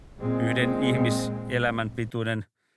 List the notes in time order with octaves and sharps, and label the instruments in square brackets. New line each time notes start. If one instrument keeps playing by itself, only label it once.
[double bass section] A#2 G#3 C4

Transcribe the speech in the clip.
yhden ihmiselämän pituinen–